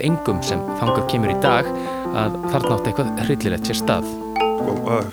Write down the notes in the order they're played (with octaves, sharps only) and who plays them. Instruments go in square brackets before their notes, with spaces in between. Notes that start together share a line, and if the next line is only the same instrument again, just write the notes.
[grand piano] D4
C3
G3
D4
[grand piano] C3 [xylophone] C5 C6
[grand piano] C3
G3
[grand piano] F3 [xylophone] B4 B5
[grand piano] C4
C4
F3
F3
F3
[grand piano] D4 [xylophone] B4 B5
[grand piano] D4
A2
A2
A2
A2
A3
E4
A3
[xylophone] G5
[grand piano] A3 [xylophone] A4 A5
[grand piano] B2
A3